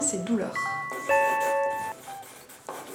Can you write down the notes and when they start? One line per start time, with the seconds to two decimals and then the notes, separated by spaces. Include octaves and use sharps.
0.56 C#6 B6
1.09 C#5 A5 A6 E7